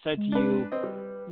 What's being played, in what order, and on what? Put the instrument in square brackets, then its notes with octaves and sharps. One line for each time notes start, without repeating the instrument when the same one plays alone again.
[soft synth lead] G#3
[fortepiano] D4 B4
[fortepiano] C4 D#5 [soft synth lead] B4
[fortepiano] G3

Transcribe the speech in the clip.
said to you, it